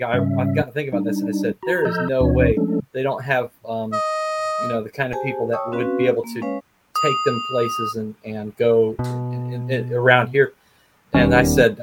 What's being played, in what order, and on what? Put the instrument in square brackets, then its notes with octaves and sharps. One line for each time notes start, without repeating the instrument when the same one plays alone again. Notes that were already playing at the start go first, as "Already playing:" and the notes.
[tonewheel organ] G#2 C#3 G3 C#4 E5
G3 D4 D#4
F#4 A#5
F3 A4 D#5 A#5 E6 G6
D2 B2 E3 C4 D4 C#5
F3 G#3 A3 C#4 D4 A4
[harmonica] D#5
[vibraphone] G4 G#4 C5 G#5 A5
C#5 G5 A5 C#6 D#6 E6
C4 C#4 F#4 B4 F5
A#3
G#3 C#4 B4 C#5 F5
[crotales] D#6
[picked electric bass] B2
[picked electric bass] E1 D#2 C#4 [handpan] D#3 G3 B3